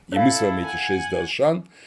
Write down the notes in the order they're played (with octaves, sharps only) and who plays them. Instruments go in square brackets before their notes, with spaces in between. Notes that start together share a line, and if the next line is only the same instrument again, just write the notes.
[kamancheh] E4 A4 [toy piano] C#5 F5
[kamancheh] F#5 G#5